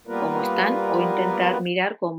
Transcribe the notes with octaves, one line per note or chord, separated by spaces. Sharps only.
G3 A#3 B3 F4 A#4 B4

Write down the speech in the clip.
cómo están, o intentar mirar